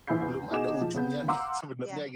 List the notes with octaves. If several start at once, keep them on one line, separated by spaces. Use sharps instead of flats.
A#1 E3 E4 B5 G6 C7
E2
B2 D#4 F#4 G#4 D6 E7
F3
C#3 B3 G6
F5 F#5 A#5 C6 D6 E6